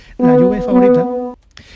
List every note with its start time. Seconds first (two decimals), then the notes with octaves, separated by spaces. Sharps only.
0.20 B3
0.71 B3